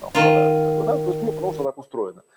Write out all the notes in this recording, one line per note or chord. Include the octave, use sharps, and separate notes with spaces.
D#3 F4